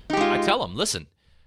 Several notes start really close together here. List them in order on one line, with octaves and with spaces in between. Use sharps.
D#4 G4 G#3 F4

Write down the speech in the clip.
I tell them, listen,